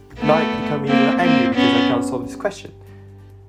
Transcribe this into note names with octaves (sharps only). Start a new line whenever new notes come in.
A3 B3
A#3 C4
A#3 C4
B3 C#4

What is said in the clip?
might become even angry because I can't solve this question.